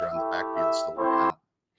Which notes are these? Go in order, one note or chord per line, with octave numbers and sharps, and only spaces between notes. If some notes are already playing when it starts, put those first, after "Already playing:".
Already playing: E5
A3 E4 G4
E5
A3 C4 E4 G4 C5